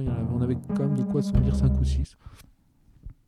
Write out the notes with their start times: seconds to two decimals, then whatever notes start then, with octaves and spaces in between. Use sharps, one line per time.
0.06 F2 C3 A#3
0.69 G3 G#3
1.34 C#2 C3